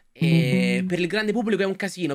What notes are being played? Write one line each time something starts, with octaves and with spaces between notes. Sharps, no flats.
E3
E3
C#3
F#3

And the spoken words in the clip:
E per il grande pubblico è un casino.